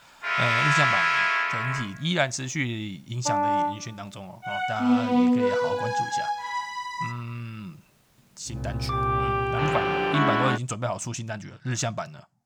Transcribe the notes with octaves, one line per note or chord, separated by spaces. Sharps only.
G#3 A3 C#4 E4 F4
D4
F#5
B3
B4
G#5
B5
C2 A#2
G4 D6
D3 F3 F#3
G#3 C#4 D4 E4 F#4 C#6